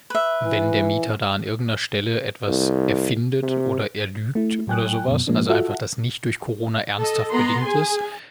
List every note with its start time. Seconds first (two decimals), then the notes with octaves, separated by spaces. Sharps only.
0.10 B4 E5
0.44 E3
2.48 C2
3.42 C3
4.35 A3 E4
4.67 A2 F#3 G5 G#5 F#6
5.08 F#2 B2
5.27 A#2 F3 G#3 A#3 D4
5.49 F4 F#4 A4 E5 F#5
6.99 A4 D#5
7.32 B3 A#5 C6
7.65 G#4 G#5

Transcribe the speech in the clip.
wenn der Mieter da an irgendeiner Stelle etwas erfindet oder er lügt oder sowas, also einfach das nicht durch Corona ernsthaft bedingt ist,